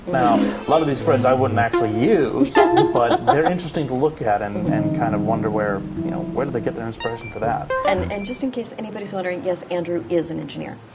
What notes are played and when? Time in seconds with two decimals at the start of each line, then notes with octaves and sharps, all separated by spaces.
0.13 G#3 C4 C#4 D#4 F4 B4
0.53 A4 G5 D6 E6
0.86 A2 B3
1.27 G#2
1.73 F4
2.55 E4 F4 G#4 A5
4.66 D3 E3 G3 C4 D#4
5.11 G3
5.97 F3 E4
7.00 A#5
7.21 D7
7.43 D2
7.70 C5
7.85 D4
7.97 F2
8.11 D7